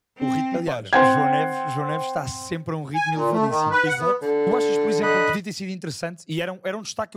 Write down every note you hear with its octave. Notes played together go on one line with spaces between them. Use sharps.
C4
C4 C5 F#5 G5 G#6
G#5
A#2
A3
D#3
B4
F#5
B3
D3
D3 D#5 B5 F#6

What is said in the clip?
o ritmo Aliás, para. João Neves, João Neves está sempre a um ritmo elevadíssimo. Exato. Tu achas, por exemplo, podia ter sido interessante, e era um, era um destaque que